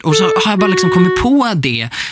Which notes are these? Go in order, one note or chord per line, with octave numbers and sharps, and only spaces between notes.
A4
F#4